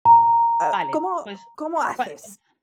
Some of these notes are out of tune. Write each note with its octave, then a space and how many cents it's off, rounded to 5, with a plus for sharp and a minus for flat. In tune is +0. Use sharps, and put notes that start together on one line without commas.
A#5 -5